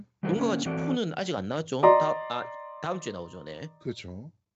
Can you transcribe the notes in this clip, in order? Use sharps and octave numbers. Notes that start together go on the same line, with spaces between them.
E3 G3 A3 F#4 A#4 C5
D3 A#3 B3 C#4
E3 C4 F#4 A4 D5
D5 D#5 A#5 C6